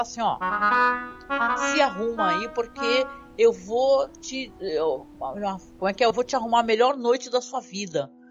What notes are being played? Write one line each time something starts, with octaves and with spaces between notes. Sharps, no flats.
F#3
G#3
G#3
B3
C#4
A#3
B3
C#4
D#4
C#4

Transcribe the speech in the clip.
assim, ó, se arruma aí porque eu vou te, eu, como é que é? Eu vou te arrumar a melhor noite da sua vida.